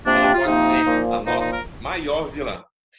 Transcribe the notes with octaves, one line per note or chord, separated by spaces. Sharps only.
C3 F3 A#3 D4
G4
F4
C3 F3 A#3 D#4
A#2 F3 A#3
A#2 F3 A#3 D#4
D#4
A#4